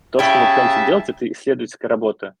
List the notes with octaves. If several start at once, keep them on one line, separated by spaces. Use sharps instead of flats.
C#3 E4 G4 E5 A5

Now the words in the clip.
То, что мы пытаемся делать, это исследовательская работа.